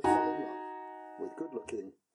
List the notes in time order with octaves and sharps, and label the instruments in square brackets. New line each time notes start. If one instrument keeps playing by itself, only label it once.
[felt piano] D#4 F#4 G#5 A#5